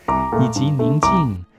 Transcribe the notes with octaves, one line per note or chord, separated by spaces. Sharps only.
C2 A#5 D6
A#2 A3
G2
D3 A3
C2 A#5 D6